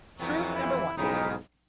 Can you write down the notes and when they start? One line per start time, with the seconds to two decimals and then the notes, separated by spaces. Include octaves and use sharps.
0.20 F2 C3 E3 F#3 B3
0.55 E4
0.97 B1 F2 G#2 C#3 D#4 E4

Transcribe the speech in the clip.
truth number one